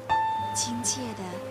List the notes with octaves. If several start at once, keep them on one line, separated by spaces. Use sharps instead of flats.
A5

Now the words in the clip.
亲切地